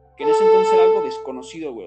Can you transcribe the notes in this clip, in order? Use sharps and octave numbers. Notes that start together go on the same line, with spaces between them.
A4